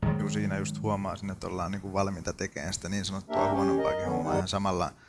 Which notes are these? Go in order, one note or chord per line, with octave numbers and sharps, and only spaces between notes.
G#2 D#3 F#3
A#3 D4 G4 A#4 E5
C#4 G4
A#4 D#5
D3 B3 C#4
E2 D#3 G3 D#4 G4 F#5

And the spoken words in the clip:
Juu, siinä just huomaa sinne, että ollaan niin kuin valmiita tekemään sitä niin sanottua huonompaakin hommaa ihan samalla,